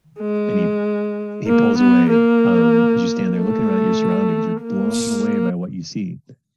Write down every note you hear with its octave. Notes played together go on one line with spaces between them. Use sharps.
G#3
A#3
B3
A#3
A3
A#3